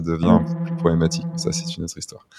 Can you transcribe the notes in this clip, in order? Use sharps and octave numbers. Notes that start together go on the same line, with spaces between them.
E3 F3